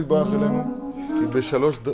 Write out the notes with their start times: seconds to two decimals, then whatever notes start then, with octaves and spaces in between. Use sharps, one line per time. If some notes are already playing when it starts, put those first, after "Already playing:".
0.09 F#3
0.21 G#3
0.50 B3
0.65 C#4
0.80 C#4
0.94 C#4
1.09 D#4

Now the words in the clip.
יתברך אלינו היא בשלוש,